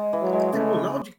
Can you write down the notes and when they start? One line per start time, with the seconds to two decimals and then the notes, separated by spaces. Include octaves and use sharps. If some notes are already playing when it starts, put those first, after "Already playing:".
Already playing: G#3
0.13 E3
0.22 F#3
0.32 G#3
0.53 C#3 A3
0.73 C#3